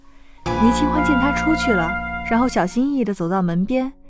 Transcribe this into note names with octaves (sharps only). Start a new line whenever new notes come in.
A#1 F3 B4 G#5 D6
F5